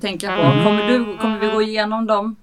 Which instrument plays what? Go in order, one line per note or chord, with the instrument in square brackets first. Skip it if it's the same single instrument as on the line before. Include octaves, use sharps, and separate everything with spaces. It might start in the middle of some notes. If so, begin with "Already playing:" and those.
[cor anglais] F#3
G#3
A3
A3